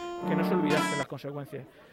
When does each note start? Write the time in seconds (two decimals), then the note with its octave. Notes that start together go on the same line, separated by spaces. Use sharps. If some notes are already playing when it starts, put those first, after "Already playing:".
Already playing: F4
0.20 D#3 F#3 A3 D4
0.70 F4
0.76 E4